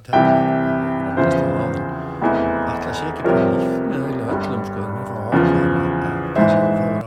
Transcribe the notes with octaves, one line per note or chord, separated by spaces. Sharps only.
C2 C3 E3 E5 G5
E2 C#3 F3 C5 E5
F1 E2 E3
C2 C3 F3 A#4 C#5
G1 G2 G3
E2 C#3 F3
A#1 G#2 E3 C5 E5